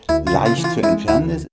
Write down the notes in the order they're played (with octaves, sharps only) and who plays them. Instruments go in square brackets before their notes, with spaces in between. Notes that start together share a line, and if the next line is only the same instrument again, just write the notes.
[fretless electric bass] D2 [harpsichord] E4
[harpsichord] F4
[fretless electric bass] C#3
[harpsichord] F4
[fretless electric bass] E3
[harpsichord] F4
[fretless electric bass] G#3 [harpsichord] E4
[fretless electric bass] D2 [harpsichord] E4